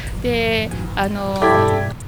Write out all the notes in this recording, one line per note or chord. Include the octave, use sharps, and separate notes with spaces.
F3
G2 B2 E4 G4 A4 D5 B5 G#6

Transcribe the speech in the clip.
であの